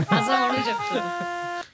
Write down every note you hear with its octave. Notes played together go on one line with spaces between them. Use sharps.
G#4
F#4
G#4
A#4
G#4
F4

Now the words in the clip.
असं म्हणू शकतो तू.